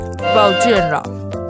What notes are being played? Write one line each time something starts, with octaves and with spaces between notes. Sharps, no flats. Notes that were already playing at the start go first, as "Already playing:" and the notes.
C5 F5